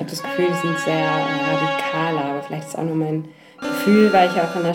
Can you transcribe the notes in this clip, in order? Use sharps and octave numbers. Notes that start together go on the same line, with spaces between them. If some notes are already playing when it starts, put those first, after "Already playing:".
C#4 C#5
C4 D4 B4 C#5 D6 F6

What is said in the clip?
habe das Gefühl, die sind sehr äh, radikaler, aber vielleicht ist es auch nur mein Gefühl, weil ich ja auch an der